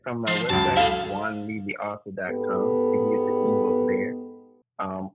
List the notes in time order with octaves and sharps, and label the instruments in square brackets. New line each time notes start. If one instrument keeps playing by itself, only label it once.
[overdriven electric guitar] F3 [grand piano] C7
[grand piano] C#2 F#2 [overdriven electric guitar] A5
[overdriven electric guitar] E4 A4 [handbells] F5
[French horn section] G#2 B3 G4 A4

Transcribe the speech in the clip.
from my website, juanleetheauthor.com. You can get the ebook there. Um,